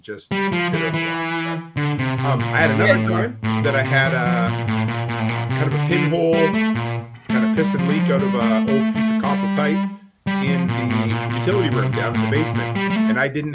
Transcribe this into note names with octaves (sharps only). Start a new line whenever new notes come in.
G3
F3
E3
E3
D3
C3
C3
A#2
A2
A2
A#2
C3
E3
F3
A#2
A2
A#2
A#2
A2
A#2
C3
D3
D3
G3
A3
A#2
A3
G3
F3
G3
F3
G3
A3
A3
A3
G3
G3
F3
A#2
A2
A#2
A#2
A#2
C3
A#2
A2
A#2
A#2
G3
G3
A3